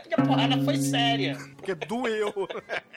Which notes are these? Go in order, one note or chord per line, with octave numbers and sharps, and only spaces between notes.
C#3 C4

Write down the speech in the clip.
porque a porrada foi séria. Porque doeu.